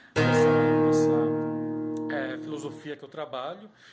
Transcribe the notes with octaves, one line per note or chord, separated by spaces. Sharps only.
A#2 D#3 B3